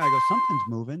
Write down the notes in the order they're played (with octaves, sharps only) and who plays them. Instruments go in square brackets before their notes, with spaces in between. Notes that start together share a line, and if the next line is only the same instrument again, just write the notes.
[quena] C6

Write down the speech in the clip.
I go, something's moving.